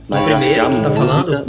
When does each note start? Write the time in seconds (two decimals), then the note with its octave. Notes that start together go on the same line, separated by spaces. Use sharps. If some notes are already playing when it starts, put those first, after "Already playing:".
0.15 D#4 C#5 F5 G5 B5
0.38 A2
0.70 A#2 D3 E3
0.97 A#3 A5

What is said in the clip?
Mas eu acho que a primeiro, tu tá música falando?